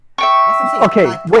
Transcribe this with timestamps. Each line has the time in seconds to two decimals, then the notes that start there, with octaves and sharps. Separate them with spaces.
0.18 E5 G5 C#6